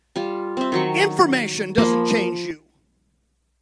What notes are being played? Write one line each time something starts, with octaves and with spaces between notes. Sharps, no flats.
G3 F4
C4 E5
D#3 F#3 C#6
F3 A#3 B5 C6